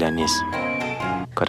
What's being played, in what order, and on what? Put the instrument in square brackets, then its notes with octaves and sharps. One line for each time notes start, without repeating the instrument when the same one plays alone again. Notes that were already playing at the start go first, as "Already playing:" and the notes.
[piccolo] G#6
[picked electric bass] E2 G#2 [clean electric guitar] B5
[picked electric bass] B2 [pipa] A#3 C4 C#4 [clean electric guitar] D#5 [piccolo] D7
[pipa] F#4 G#4 A4
[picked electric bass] G1 F#3 [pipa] D3 C#4 F4 [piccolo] G#5